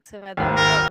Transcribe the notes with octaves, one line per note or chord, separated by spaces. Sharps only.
G#1 D#2
A#4